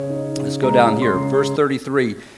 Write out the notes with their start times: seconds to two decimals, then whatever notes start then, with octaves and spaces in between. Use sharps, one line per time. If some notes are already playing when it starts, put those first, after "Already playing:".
Already playing: C#3 C#5
0.10 D#4
0.37 C#3
0.62 G#3 A#5
0.89 C#4
1.02 C6
1.14 C#3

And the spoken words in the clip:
Let's go down here. Verse 33.